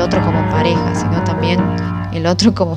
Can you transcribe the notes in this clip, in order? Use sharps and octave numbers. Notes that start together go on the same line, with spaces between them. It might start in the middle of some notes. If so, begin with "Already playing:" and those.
Already playing: A#1
G#2
F#3
A#3
A#1
G#2
F#3
A#3
A#1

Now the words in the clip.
otro como pareja, sino también el otro como